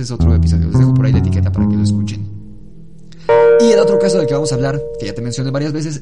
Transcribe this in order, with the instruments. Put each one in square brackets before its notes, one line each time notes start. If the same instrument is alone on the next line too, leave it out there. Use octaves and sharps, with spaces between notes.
[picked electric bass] E2
C3
F#2
G#2
[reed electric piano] A#4 D5